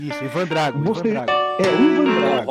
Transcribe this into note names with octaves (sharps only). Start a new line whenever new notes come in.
D4
A#4
F#4 D5
F#3 E4
A3 C4 A#4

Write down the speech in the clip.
Isso, Ivan Drago, você, Ivan Drago. É, o Ivan Drago.